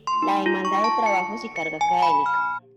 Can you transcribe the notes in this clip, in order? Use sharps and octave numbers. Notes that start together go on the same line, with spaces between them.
C6
D#4
F4
C#6
A5
C#7
C#7
G#5
B5
F6